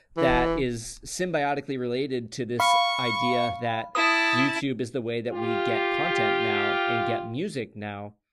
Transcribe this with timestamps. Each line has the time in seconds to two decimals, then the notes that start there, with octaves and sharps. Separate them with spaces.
0.17 E3
2.60 F5 B5 C#6
3.95 E4 A5 D#6
5.32 F4 G4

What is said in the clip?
that is symbiotically related to this idea that YouTube is the way that we get content now and get music now.